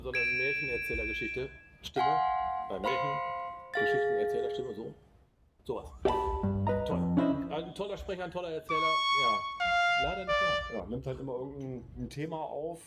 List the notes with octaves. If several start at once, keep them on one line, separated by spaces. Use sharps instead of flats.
G#6 D7 E7
F5 F#5 G#5 C6
C5 F5 B5 C6 C#7
G#4 F5 A6
G4 D5 E5 F5 A5 B5
G2
B4 D#5 A#5
F2
C#4 D4 E4 C5 D5 D#5
C#6
F5
D5